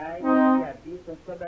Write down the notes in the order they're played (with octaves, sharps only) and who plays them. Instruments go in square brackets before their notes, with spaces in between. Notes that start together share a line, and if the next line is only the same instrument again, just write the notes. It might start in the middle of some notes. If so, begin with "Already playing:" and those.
[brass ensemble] C4 D#4